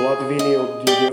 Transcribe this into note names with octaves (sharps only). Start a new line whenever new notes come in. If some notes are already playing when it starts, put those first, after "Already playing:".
Already playing: G#4
D#5
G4 D5 G5